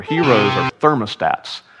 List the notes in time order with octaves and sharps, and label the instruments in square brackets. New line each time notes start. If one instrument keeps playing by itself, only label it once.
[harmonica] A4
G4
[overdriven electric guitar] C3 [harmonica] F4
[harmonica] A#3 E4 G4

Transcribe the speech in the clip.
Heroes are thermostats